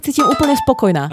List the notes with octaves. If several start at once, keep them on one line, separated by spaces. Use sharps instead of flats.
D#6
E5
A5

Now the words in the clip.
cítim úplne spokojná.